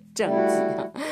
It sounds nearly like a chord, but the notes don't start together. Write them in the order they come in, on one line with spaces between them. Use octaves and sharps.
G3 A3 E4 F#4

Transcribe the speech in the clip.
证据哈，